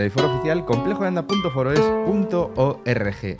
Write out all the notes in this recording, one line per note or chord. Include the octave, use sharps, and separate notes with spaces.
F#4 E5 B5
C#4
C6 D6
A3 A4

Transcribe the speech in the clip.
el foro oficial complejoyanda.foroes.org.